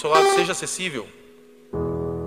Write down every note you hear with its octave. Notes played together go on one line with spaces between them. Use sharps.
G4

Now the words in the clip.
seu lado, seja acessível.